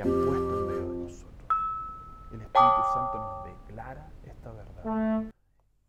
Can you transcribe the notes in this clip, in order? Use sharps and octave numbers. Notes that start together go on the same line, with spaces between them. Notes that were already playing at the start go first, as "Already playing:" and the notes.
F2 G4
E6
C#5 G5 A5 D6 D#6
A3